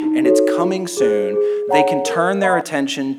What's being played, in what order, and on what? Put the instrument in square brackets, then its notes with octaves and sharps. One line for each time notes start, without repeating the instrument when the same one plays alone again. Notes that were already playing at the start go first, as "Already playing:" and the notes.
Already playing: [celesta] D#4
F#4 A4 C#5
F4
G#4 C5
G#4
C#5 F#5 A#5
A#4
D#5 F#5 B5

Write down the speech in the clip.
and it's coming soon, they can turn their attention